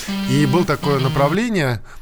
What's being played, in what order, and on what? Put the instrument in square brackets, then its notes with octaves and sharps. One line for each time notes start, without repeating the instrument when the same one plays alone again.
[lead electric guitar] G3
F3
D#3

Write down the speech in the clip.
И было такое направление